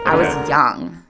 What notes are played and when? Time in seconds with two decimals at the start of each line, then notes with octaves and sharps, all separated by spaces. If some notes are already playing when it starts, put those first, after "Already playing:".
Already playing: A#4
0.10 E1 D2 D3